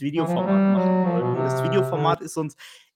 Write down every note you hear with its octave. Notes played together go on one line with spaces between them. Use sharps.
E3
F3
F#3
G3
F#3
F3
B2
C3
D3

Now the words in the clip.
Videoformat machen wollten. Das Videoformat ist uns